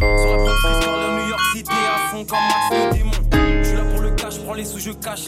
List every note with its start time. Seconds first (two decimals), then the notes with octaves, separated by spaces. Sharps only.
0.01 G#2 C7
0.45 C#6 F6 G7
0.64 E3
1.38 C#6 F#6 F#7
1.69 G5 C#6 D6
2.33 G#5 A5 C6
2.70 A#3 F4 G4
3.32 D3 C#4 D#4 G#4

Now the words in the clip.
Sur la prod Freeze New York City, à fond comme Max le démon. Je suis là pour le cash, prends les sous, je cache.